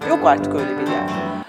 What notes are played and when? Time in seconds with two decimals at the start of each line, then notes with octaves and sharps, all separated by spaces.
0.01 D3 B3 D4
0.20 G2
0.39 G1
0.58 G3 B3 D4
0.76 D3
0.86 A3 C4
0.95 F#2
1.08 A3
1.13 E3 G3 B3